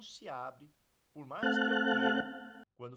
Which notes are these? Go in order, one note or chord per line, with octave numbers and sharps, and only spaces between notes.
A3 C4 F5 F#5 A5 F#6